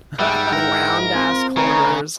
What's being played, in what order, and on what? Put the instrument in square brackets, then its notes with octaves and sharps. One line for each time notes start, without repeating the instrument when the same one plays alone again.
[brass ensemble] G#2 [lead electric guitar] G3 [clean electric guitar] G#4 B4 E5 [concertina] F#5 G5 E6
[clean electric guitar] E4 B4 [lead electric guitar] A#4
[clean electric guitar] C4 [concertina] F4
[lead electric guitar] C#3 [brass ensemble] A3 B4 A#5 [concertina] D#4 C#5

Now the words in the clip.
mm. round ass corners,